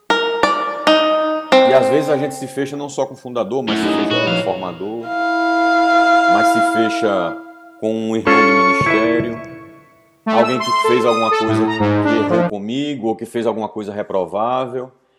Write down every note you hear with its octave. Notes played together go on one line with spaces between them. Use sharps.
A#4
D5
D#4
C4
F#2 A3 E4
D#4 G4 D#5
A#2 F#4 B4 C#5
F2 F3 F5
E4 F5
C#4 F4 A4 C#6
E4 B4 E5
A3
E6
C6
A4
D#6
A4
A2
A#5
G#2
D4
F3